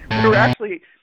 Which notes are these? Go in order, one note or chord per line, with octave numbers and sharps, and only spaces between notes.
A2
B2